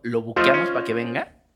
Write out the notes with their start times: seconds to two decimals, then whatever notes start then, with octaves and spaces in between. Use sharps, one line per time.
0.36 F3 A3 F4 C5 D#5
0.54 C#4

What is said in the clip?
Lo buqueamos para que venga